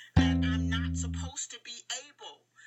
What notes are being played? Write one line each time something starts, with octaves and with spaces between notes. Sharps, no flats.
E2 C4